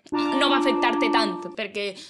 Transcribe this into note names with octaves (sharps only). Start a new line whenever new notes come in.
D4 F4 A5 A#5 D6